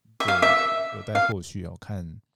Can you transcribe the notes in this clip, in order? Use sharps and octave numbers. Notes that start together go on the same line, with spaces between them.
E5
F5
E5
F5